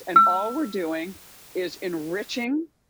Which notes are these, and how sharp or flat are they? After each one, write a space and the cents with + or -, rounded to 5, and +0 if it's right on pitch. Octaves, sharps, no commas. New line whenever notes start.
E6 +30